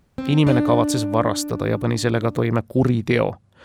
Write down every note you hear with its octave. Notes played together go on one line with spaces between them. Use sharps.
C4
D4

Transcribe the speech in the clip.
inimene kavatses varastada ja pani sellega toime kuriteo,